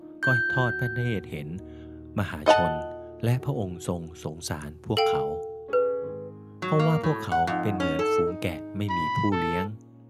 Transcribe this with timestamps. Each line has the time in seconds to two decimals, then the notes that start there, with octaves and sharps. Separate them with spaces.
0.23 G6
2.46 A4 D#5 F#5 A5
4.97 A4 F5 G5
5.73 B4
6.62 F#3
6.79 A#3
7.03 A2
7.32 F#5
7.47 F2
7.80 C#4
7.99 A4
8.89 B5
9.32 A4